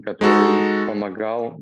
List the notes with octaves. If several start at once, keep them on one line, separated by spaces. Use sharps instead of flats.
G#3 D#4 F#4 A4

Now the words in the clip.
который помогал.